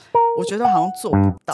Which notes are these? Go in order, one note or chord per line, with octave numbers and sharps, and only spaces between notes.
A#4
F#5
G2